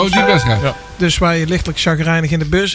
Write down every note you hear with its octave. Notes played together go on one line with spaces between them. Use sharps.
B4 G5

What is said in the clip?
Oh, die wedstrijd. Ja. Dus wij lichtelijk chagrijnig in de bus.